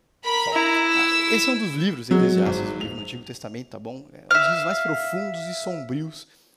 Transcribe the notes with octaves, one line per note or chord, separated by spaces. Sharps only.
A#4 B5
E4 A#5
E6
F#3 G#3
G#1
F7
E5 F5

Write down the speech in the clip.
sol. Ah, esse é um dos livros, Eclesiastes, o livro no Antigo Testamento, tá bom? É um dos livros mais profundos e sombrios